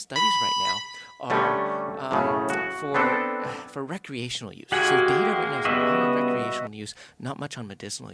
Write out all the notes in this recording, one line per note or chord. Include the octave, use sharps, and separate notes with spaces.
B5
D3 G3 A3 C#4
F#2 A2 C#3 A3
F#4
B3 C4 D4 A4
D#3 G#3 A#3 F#4 G4 F#5 G#5
C#3 G3 B3 F#4 D#5 E5